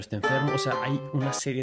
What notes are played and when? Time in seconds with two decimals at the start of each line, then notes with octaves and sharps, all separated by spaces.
0.23 B2 G3 A#3 A4
0.47 G4
0.71 A2 E3 A3 C5
1.20 D#3 G#3 B3